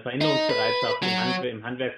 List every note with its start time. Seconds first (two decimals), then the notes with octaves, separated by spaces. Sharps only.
0.21 D#4
0.50 B4
1.03 F#3